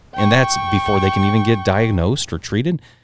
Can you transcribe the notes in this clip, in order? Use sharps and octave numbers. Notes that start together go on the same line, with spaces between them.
G5 C#6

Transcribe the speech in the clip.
and that's before they can even get diagnosed or treated.